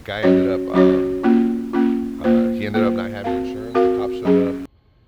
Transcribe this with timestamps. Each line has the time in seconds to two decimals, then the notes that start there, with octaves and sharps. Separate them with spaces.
0.23 F#3 C#4 F#4 C#5
0.74 F#3 C#4 F#4 C#5
1.23 A#3 C#4 F4
1.73 A#3 C#4 F4
2.24 A#3 F4 C5
2.74 A#3 F4 C5
3.24 C4 F#4 A#4 F5
3.74 C4 F#4 A#4 F5
4.25 F#3 C#4 G#4